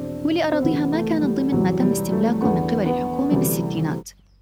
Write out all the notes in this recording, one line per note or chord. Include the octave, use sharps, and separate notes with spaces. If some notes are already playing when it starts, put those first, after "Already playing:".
Already playing: E2 B2 C4 D4
C4
D2 C3 E3 B3
A3
G3
E2 C3 E3 F#3
G3
A3
E2 D3 B3
B3
D2 C3 E3 G3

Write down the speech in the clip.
واللي أراضيها ما كانت ضمن ما تم استملاكه من قبل الحكومة بالستينات